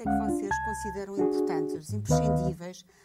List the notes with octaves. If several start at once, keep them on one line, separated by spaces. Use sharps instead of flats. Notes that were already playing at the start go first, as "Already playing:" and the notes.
D2 G#3 C#4 F5 F#5
D4 F4
C2 A5 G#6
D4 F#4 G#4
G#2
D2 D#3 B3 B4 D#5 F5